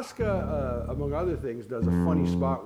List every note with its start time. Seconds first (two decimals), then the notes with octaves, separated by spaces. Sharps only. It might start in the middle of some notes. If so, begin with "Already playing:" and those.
0.20 D1
1.82 F2